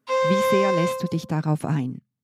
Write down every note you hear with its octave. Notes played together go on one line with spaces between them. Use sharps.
C5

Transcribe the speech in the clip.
wie sehr lässt du dich darauf ein?